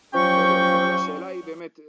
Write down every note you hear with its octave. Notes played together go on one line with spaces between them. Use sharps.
F3 F#3 C#4 G4 G5 C#6